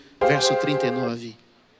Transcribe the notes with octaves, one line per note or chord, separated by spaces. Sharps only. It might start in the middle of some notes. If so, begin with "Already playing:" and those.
G4 G#4 C5 F5 G5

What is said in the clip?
verso 39,